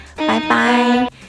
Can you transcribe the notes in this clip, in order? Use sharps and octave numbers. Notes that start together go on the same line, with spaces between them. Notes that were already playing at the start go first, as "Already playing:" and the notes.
D#4
B3